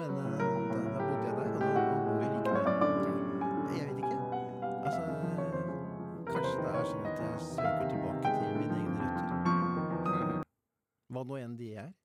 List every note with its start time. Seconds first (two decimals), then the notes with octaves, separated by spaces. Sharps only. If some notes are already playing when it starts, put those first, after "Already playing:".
Already playing: B4
0.09 F#3
0.25 A2
0.40 F#3 A#4
0.55 A2
0.70 A2
0.85 A2
1.00 A3 G4
1.15 A3
1.30 G#3
1.45 A2
1.61 G#3 G4
1.75 A2 F#4
1.90 G#3
2.06 G#3
2.21 G#3
2.36 A2
2.46 C5
2.51 F#2 C#5
2.66 F#2 D5
2.81 D3 D5
2.96 G3
3.11 G3
3.27 G3
3.41 G3 G#5
3.57 D3
3.72 B2
3.87 G3
4.02 G3 G#5
4.17 B2
4.32 G3 F#5
4.48 G3
4.62 G3 F5
4.77 G3
4.85 F5
4.93 F2 E5
5.08 C#3
5.22 F3
5.38 F2 C#5
5.53 F2 C5
5.68 C#3
5.83 G#3
5.99 F3
6.14 E2
6.27 C3 A#4
6.35 B4
6.43 E2 C5
6.58 D#3
6.74 E2 C#5
6.89 E2
7.04 D#3 D#5
7.19 E2
7.34 D#3
7.50 C3
7.58 E5
7.64 D#3 F5
7.80 C3
7.94 D#3
8.10 C3
8.25 G#3 G5
8.40 D#3
8.55 D3
8.70 F3
8.86 F2
9.00 F2
9.16 F3
9.31 F2
9.45 F3 C#6
9.61 F3
9.77 D#3
9.90 E2
10.06 F#3 D#6
10.21 D#3